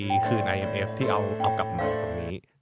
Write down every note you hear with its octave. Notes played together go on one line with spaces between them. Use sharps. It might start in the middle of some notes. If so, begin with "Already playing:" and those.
Already playing: A2
G5
A3 D4 A4 C5
D5
A2 D5
D#5
A3 D4 A4 C5
A2 G5
A3 D4 A4 C5 F5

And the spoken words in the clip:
คืน IMF ที่เอาเอากลับมาตรงนี้